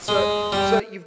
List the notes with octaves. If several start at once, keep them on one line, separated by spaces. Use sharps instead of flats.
G#3
G3